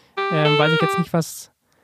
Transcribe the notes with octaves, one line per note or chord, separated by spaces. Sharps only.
G4
A4
A#4
G4